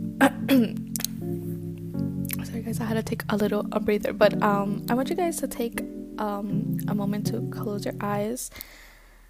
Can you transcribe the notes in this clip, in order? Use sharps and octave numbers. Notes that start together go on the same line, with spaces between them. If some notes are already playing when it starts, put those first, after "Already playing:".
Already playing: A2 F3 A3 D4
C3 F3 A3 C4
G#2 E3 G#3 C#4 F4
F2 C#3 F#3 A#3 C#4
F#2 C#3 E3
F#3 A3 C#4
D#3 F#3 A#3 D4 F#4
G3 B3 D4
G#3 B3 D4 F#4
C#3 E3 G3 C4
C3 F3 G#3 C#4 F#4
C3 D#3